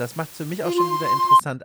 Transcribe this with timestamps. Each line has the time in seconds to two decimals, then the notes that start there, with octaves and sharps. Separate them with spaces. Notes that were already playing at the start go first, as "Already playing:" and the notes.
0.64 F4
0.77 C6